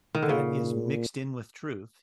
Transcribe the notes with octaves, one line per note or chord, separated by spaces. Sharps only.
D#3
D3
A#2 C#3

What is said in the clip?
that is mixed in with truth.